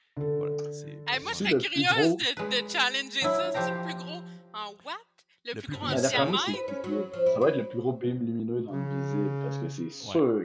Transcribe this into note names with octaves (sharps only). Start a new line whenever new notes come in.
D3 A4
G#3 B4
F#3 E4
F3 G4 C5 G5 A#5
G2
C#4
G#4
E4
B4
C#4
F#3
F3
E4
F#3
C#3